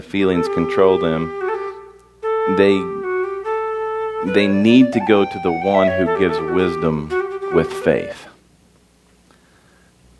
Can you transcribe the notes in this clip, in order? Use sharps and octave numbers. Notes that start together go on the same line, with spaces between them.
G4
A4
G4
F#4
A4
G4
A4
G4
F#4
G4
A4
B4
C#5
D5
D5
D5
F#5
A5
G5
F#5
G5
E5
C#5
A4
G4
A4
G4
F#4
G4
F#4
G4
G4
G4
F#4
G4
G4
B4
D5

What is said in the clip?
feelings control them, they, they need to go to the one who gives wisdom with faith.